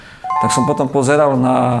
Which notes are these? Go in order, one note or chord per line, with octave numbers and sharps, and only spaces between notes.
F#5
C6
A5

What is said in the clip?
Tak som potom pozeral na